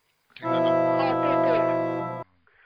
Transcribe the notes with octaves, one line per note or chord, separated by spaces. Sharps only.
B2 F3 E4 E5